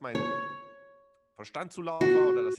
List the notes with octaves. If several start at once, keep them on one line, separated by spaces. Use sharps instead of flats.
C#5
F#4